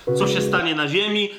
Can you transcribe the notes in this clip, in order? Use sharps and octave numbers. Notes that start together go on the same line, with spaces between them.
C#3 F#4 B4
G#3
G#3